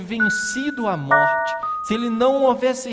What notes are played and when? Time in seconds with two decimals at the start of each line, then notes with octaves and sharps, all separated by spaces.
0.20 F#6
1.11 E5 A#5 D6 F#6 A#6
1.63 D#6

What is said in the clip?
vencido a morte, se ele não houvesse